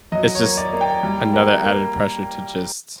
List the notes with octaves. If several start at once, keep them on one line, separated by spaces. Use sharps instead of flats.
F#3 D#5
C#5
A#3
D5
A#3
G5
G3
A#3
A#3